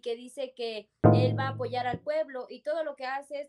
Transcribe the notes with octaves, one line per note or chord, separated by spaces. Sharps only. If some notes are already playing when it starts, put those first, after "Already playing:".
A2 D#3 G#3 B3 D#4 F4